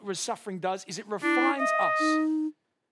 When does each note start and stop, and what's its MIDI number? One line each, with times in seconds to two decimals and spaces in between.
1.23 1.50 62
1.23 1.51 64
1.59 2.21 75
1.59 1.89 76
1.99 2.47 63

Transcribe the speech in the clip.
suffering does is it refines us.